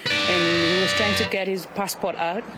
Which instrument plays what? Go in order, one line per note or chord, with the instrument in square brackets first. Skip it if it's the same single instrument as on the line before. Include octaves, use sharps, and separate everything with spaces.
[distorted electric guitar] B4 D5